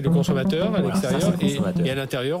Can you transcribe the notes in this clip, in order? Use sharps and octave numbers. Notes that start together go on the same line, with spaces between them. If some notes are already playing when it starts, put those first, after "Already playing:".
E3
F3
F#3
G3
F#3
F#3
G3
F#3
F3
F#3
G3
F#3
F3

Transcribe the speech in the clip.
le consommateur à voilà, l'extérieur et, et, à l'intérieur,